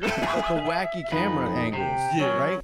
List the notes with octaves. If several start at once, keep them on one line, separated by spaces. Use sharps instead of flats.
A4 E5
G#4
F2 D#4 B4
C3 G5
F#3 C#4